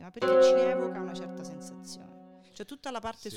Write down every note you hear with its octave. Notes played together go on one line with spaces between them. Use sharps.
F#3 C4